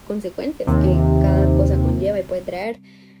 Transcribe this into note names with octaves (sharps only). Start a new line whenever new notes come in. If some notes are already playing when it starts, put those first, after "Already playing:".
D#2 C3